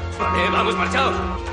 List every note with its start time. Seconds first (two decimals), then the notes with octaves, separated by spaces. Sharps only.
0.20 F#3 A#3 F4 G4 C#6 D#6
0.99 F#4 D#6 F7